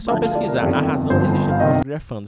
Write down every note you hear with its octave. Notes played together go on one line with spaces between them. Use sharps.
D2 D3 F3 A5
F5
D5
A#4
G1 F2 D#3 A4
G1 G2 D3 F3 C5
F5
C3 D#3 D#5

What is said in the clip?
só pesquisar aí. a razão de existir do Mob Grafando,